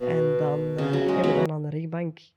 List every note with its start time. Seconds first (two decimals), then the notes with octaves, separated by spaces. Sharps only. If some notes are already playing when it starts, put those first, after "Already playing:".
Already playing: B2
0.78 C#3
0.93 F#3
1.08 G#3
1.23 F#3 B3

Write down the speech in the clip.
En dan uh, hebben we dan aan de rechtbank